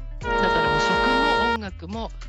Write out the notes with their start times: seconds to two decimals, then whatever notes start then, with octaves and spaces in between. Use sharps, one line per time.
0.24 A#2 G#3 A#4